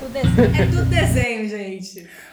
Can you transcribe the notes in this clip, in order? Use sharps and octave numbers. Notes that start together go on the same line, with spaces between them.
A#1 F2 C3 D#3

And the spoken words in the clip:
tudo desenho. É tudo desenho, gente.